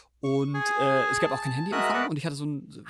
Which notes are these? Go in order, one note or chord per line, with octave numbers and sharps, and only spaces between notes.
C#6
G#4 G#5
A5
G#3 F#4 A#4 E5 D#6 F#6
B4 D5 F#5